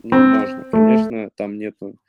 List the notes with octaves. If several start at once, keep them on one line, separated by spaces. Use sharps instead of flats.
C4
A3